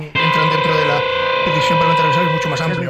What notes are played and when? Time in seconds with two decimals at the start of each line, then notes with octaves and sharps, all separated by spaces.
0.16 B4 C5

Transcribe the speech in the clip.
entran dentro de la prisión permanente revisable es mucho más Es amplio.